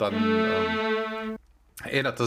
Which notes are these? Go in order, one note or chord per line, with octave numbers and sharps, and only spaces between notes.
A3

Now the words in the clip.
dann ähm, er